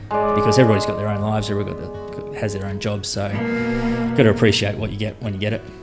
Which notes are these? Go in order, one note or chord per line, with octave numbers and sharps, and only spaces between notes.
G#3 D5
B2 A#3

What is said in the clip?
because everybody's got their own lives, everybody got the, has their own jobs. So, got to appreciate what you get when you get it